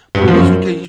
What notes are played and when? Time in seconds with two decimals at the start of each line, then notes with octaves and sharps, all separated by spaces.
0.15 G2
0.21 B2
0.28 F3
0.34 F#2